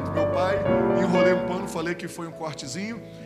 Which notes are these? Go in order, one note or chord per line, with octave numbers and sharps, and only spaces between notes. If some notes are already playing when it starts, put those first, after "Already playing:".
Already playing: G1 F2 D3
D5
C#5
D5
C2 A#2 G3 C#5
D5
C#5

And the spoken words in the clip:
do meu pai. Enrolei um pano, falei que foi um cortezinho.